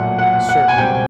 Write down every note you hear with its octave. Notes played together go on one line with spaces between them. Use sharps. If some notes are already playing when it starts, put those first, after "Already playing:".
Already playing: B1 A#2 F#3 A3 F#5
F#5
F#5
G#5
C#2 B2 G3 C4 G5